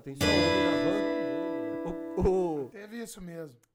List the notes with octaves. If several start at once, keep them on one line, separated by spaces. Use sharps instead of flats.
D4 E4 B4